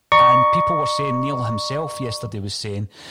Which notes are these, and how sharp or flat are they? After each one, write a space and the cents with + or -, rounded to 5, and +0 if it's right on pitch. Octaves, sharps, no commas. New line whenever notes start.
D5 +40 A#5 +10 C#6 +5